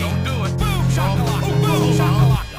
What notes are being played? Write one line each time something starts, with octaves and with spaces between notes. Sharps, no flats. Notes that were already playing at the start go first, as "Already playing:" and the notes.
Already playing: F2
C3 F3 A3 C#4
F2
C3 F3 A3 C#4
E2
C3 D#3 G#3
E2
C3 D#3